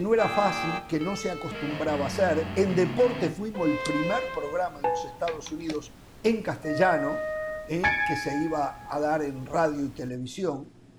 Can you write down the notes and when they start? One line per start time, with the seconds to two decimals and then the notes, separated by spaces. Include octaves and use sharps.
0.18 A#2 D#3 G#4 G5 D6 E6
1.01 A4
1.51 G#3 A#4
1.69 D#3 C#4 A4 C5 D5 D#5
1.87 F#2 F#3 G#3 A3 D4 B4
2.69 C3 D#3 G#3 A#3
2.98 D#3 C4 D4 C5 E5
3.57 C5
4.84 B4 G#5 A5
6.65 D#5
7.84 G#5 G#6 A6 C#7 D7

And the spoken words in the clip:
no era fácil, que no se acostumbraba a hacer. En deporte fuimos el primer programa en los Estados Unidos en castellano que se iba a dar en radio y televisión.